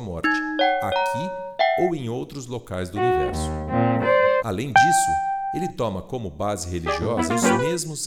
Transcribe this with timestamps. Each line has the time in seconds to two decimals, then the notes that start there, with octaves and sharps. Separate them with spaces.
0.24 D#4 G#6
0.59 C#5 F#5 G5
0.92 C#5 A#5
1.59 E5 F#5 G5
2.97 F#4
3.33 D#2
3.69 A#2 C4
4.04 C5 D5
4.76 G5
6.86 G4 G#4 D5
7.01 A2
7.17 B3 E4
7.30 A#3 F4
7.42 F#3 A#3 C#4 F4 G4 B4
7.59 B4